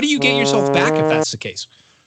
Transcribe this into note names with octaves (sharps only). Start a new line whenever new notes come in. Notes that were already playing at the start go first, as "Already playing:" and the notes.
C#3
D#3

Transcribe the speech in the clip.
do you get yourself back if that's the case